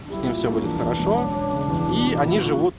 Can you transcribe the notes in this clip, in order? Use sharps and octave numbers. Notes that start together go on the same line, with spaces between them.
D4
G3 E4
A#2
A#3
C#4
E2 D4
E2
E1
C#4
C#4
C#3
E2
B2
E2
A#2 E4
A#2 F#4